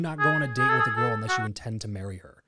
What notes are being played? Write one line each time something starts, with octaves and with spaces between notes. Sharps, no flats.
G#4
G#4
A4
G#4
A4
F#4